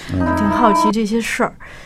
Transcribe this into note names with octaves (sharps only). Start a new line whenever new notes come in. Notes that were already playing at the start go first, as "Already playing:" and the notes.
D#4
E4
D#4
E4
E4
D#4